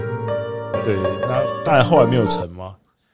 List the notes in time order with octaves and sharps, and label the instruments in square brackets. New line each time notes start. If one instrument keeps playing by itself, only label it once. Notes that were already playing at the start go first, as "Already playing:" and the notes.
Already playing: [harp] A2 G3 C#4 G4 [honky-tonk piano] A#4
[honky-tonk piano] D5
[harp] A2 G3 C#4 G4 [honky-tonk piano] C#5
[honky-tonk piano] C#5
C#5
D5
[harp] D3 F3 A#3 [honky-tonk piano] D5
[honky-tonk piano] A#4
A4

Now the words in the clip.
嗯，对，那当然后来没有成嘛。